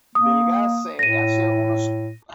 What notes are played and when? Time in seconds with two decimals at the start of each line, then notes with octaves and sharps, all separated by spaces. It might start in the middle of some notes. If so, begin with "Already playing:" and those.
0.15 A#3 D#6
0.99 A2 A#6 D#7